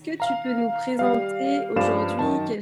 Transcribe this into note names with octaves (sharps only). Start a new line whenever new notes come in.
F5 A#5
G3 F5
G2 F3 C#4 D5 F5 E7
F#2 D#3 A5